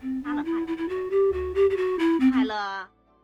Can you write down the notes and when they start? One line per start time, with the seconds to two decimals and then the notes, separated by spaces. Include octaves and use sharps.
0.01 C4
0.23 D4
0.44 E4
0.67 E4
0.77 E4
0.88 F#4
1.10 G4
1.32 F#4
1.54 G4
1.70 G4
1.76 F#4
1.99 E4
2.20 C4
2.32 C4